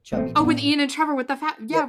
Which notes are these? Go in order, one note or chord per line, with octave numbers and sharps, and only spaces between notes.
A1 A3 C4
A2 B3 D4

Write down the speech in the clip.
chubby. Oh, peop- with Ian and Trevor with the fat yeah, Yep.